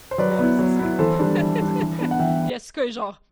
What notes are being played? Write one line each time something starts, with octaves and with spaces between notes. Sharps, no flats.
C5
F#3 B4 D5
B3 E4
F#3
B3 E4
E3 A4 C5
G3 D4
E3
G3 D4
E3
B3 D4
F#5
E3 E5 G5